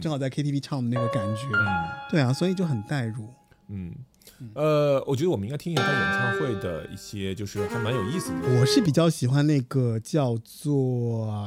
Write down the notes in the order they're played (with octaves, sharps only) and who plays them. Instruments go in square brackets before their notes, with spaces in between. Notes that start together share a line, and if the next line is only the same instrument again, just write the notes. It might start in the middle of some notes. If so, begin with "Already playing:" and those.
[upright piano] C#5
F6
G#5
[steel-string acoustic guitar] G3
[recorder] G#4
A#3
F#4
E4
C4
G#4